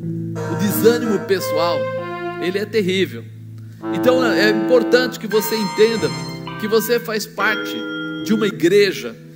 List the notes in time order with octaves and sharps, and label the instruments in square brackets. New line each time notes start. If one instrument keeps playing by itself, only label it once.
[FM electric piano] E3
[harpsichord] C3 D#3 G3
[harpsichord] G3 C#5 [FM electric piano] A#3 D#4
[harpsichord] A1 D#3 E4
[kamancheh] C5
F4
[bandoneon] A2
[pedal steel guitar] D3 A#5 G6 [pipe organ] F3 [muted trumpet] C6
[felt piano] C2 C3 E3
[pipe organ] D#4 [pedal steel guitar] B5 D6
[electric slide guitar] D#4 G#4 B4 [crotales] F6